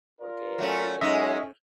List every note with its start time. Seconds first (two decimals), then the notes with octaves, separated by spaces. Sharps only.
0.21 F4 A#4 D5
0.58 F#3 A3 C#4
1.01 F#2 G#3 C#4 D#4 D#5 E5